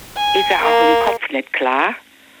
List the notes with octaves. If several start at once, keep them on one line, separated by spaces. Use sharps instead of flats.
G#5
A#3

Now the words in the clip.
ist er auch im Kopf nicht klar.